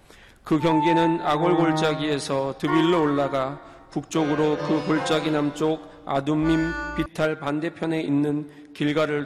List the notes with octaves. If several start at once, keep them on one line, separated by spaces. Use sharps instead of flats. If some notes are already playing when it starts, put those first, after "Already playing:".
A5
D#3
F4 A#5 C#6
E2 F3 G#3
D3 E4
A3 B3
F3 C4 B4
D4 E4
A1 D4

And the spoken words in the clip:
그 경계는 아골 골짜기에서 드빌로 올라가 북쪽으로 그 골짜기 남쪽 아둠밈 비탈 반대편에 있는 길가를